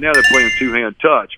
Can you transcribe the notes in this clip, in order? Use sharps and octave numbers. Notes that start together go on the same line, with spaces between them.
A6
F7
C7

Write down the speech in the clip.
now they're playing two hand touch.